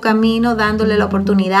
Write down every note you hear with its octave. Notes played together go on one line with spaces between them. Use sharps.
A3
D2
D2
D2
F2
G3
F2
G3
G3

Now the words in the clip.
camino dándole la oportunidad